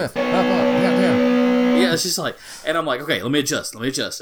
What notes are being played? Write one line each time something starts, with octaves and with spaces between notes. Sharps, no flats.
B3 C#5